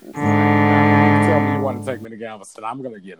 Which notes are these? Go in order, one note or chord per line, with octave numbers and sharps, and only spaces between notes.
G#2 D3